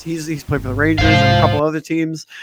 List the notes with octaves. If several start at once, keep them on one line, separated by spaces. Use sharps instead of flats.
G#1
C2 G#2 C5 F5